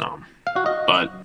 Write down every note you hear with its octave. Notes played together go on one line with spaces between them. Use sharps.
F5
F#4
D#5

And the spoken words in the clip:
Um but